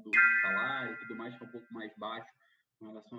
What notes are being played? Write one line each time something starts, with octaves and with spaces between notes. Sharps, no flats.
F6 G6 A6 B6 C7 D#7